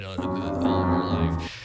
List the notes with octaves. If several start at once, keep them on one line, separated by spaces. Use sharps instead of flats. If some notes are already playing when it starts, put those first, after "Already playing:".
F#2
G2
F2
F#2
F#2
F2
E2